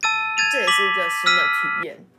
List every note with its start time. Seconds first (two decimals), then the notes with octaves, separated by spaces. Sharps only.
0.03 A5 E6 A6 D#7
0.37 G#6 A6 D#7 F7
0.67 D6 B6 F#7
1.26 E6 F6 B6 D#7